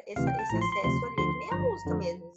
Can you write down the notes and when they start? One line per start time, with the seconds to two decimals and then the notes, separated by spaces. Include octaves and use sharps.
0.16 D2 C3 E3 F5
0.27 G5
0.39 A5
0.50 A1 A2 F3 A#5
0.61 C6
0.72 C6
0.84 D2 C3 F3 C6
1.18 D2 D3 F3 C6
1.51 G1 G2 F3 A#5
1.85 F2 D3 F3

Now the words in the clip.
essa, esse acesso ali. É que nem a música mesmo. Às